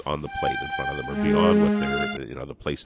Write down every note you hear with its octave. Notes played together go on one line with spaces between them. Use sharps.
G5
G#3
F5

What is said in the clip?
on the plate in front of them or beyond what they're, you know, the place